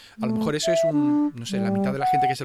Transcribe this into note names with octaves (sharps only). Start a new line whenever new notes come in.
A3
E5
D4
G3
F#5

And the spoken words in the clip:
A lo mejor eso es un, no sé, la mitad de la gente que se